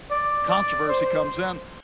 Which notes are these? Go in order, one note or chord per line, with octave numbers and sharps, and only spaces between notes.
D5
D5
C5